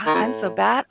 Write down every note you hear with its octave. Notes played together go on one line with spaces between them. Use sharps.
D#3
F2
A2